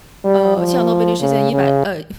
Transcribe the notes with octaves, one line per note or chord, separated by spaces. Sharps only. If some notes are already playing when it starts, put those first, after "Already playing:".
G3
F3
C#3
C#3